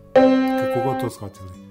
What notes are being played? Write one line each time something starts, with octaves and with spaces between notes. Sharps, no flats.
C4